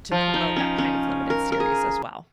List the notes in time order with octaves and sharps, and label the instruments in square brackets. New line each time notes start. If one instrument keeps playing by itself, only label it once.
[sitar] F3
[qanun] D#4
C#4
C#4
A#4
A#4
G#4